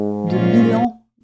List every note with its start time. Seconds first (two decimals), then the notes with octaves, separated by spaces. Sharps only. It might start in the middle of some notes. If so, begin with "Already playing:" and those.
Already playing: G#2
0.30 A#2 F#3 C#4 F4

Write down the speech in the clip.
de bilan,